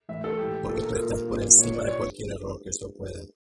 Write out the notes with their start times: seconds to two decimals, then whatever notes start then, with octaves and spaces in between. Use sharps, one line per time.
0.08 A2 E3 E5
0.24 A4
0.38 A2 E3 G4
0.68 A#2 A4
0.83 A#4
0.99 A#2
1.28 A#2
1.58 A#2 C#5
1.74 D5
1.88 A#2 C#5